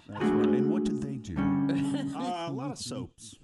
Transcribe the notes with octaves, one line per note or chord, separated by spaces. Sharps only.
G#3 A3 B3 D4 F#4 G#4
D3 G3 C#4